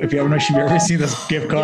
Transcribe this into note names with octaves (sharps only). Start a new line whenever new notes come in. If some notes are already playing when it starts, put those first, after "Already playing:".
E4
F#4 G#4 B4 A#5
G#5
G4 E5
D#5 G#5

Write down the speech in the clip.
If you ever know, if you've ever seen this gift card.